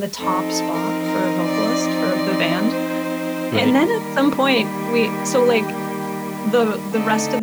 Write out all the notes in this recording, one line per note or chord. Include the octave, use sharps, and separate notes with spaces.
F3 C4 D#4 A4
A4
A#4
A#4
D5
D5
C5
D#3 G3 A#3 A#4
G4
D3 A3 C4 D#4 A4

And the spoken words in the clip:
the top spot for vocalist for the band. Right. And then at some point we so like the the rest of